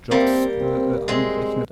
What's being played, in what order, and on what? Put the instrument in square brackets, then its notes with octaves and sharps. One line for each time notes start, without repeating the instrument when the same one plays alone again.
[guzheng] G3 A#3 [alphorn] C4
[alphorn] C4
[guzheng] G#3 C4